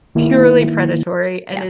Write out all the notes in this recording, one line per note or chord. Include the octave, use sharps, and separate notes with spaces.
D#3 A#3 E4